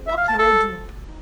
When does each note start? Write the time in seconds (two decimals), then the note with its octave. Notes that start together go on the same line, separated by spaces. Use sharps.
0.07 E5
0.18 F5
0.28 A5
0.39 A4